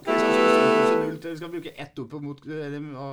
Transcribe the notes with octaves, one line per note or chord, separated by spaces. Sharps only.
A3 B3 E4 G4 A4 B4